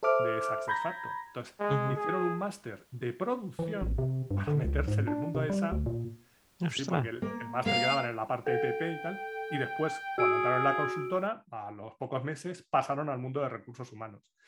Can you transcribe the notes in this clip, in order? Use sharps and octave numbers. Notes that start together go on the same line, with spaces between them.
A4 C5 E5 D6 F6
A#5 B5 G6 G#6 A#6
G#3
G#4
E3
A1
C3
G2
D3
C#2
G#2
D4
C3
G3
D2
A#2
A#3
A#3 F5
A4 G5
F#4 G#4 E6 D7